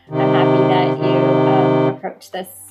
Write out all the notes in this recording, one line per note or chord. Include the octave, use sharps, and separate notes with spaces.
C3 D#3
C3 D#3